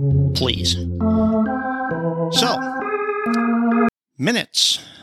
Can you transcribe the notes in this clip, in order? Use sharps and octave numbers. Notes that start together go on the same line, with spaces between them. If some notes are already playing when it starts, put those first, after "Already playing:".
Already playing: C#3
F2
F2
A3
C4
E3
C4
G#4
A#3
G#4